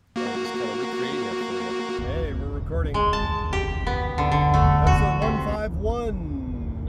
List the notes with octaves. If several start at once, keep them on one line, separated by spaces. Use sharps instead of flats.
A#3 F#4
G#3
A5
G4
B3
D3
D3
A3
F#4
C3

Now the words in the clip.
I'm just kind of recreating that for you. Hey, we're recording. Episode 151.